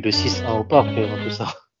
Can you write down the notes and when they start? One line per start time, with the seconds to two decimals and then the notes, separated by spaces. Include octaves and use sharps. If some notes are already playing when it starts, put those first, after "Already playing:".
0.13 F#2 D4
0.33 B3
0.73 G#2 C#4
0.88 C#4
1.04 B3
1.18 G#3